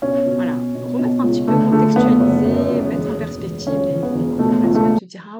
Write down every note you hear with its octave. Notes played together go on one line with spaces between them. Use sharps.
B2 C#4
B2
B2
B2
B2
C#2
D3 A3
D3 A3
F#1 B3
F#1
F#2
F#2
E1
E1
E1
E1 C#4
E1
B3
E1
B2 A3
C#2
A3